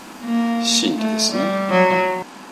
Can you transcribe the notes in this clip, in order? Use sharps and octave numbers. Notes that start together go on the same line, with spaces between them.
A#3
A3
G3
F#3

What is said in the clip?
真理ですね。